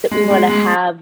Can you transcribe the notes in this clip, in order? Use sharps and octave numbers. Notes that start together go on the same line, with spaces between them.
G#3
G#3
G#3